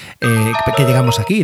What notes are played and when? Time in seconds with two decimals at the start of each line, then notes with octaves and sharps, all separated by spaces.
0.22 D6 D#6 G6
0.37 A5
0.53 E5 A5 A#5 D6 D#6
0.73 A#4 C#5 E6
1.04 A#4 A#5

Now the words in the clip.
que llegamos aquí.